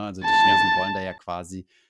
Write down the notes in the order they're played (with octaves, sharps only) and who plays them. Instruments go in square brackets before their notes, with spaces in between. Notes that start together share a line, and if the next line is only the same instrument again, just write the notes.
[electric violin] A5